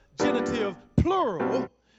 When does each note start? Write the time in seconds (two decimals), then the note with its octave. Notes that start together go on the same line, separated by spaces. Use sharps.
0.20 A#1 A#2 G3 B3 D4
1.40 B1 B2 G3 C4